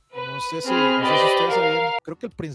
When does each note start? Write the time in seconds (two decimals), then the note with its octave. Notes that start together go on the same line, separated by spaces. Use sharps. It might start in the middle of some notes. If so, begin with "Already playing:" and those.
0.15 B4
0.67 C4 G#4 B5 F6
1.02 G4 B4 C5 D5 D#5 B5
1.46 A#4 F5